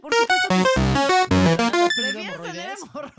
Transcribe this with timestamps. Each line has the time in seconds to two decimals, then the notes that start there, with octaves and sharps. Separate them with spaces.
0.12 A#4
0.30 F#5
0.50 F#3
0.65 C5
0.76 C2
0.95 C#4
1.09 F#4
1.31 F#2
1.46 E3
1.59 A#3
1.73 F4
1.90 A6